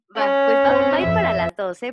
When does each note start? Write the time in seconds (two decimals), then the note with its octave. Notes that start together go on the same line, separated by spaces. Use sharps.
0.16 C#4
0.64 C4
1.02 F2 E5